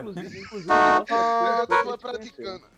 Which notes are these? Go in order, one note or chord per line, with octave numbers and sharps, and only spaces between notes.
A3 D#4 F#4
A#3
A#4 B4 C#5